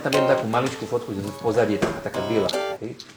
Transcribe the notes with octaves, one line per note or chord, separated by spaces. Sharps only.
F#3 C#4 C5 D#5 G5
A4
C#3 C#5
C3 C#4 D#4 E4 F#4
G4 A4 D5 F5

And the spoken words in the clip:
tam jednu takú maličkú fotku, že v pozadí je taká, taká biela. Hej?